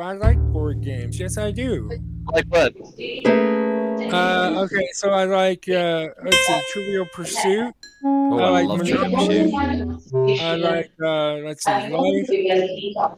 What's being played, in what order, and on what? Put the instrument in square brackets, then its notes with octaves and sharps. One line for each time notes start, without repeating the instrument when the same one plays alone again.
[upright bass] A1 D2
[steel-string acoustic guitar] A3 A#3 C#4 G#4 B4
[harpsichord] C5
[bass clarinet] C#4
C#4
F#3
F#3
E2
C3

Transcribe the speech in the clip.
I like board games. Yes, I do. Like what? Uh, okay, so I like uh, let's see, Trivial Pursuit. Oh, I I, like love Trivial Monopoly. Pursuit. I like uh, let's see, Life.